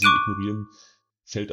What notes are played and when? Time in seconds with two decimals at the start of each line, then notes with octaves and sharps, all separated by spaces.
0.02 C#6 D6 F#6 D7 D#7